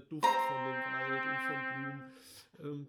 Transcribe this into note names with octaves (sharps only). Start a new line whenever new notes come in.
C4 C5 A#5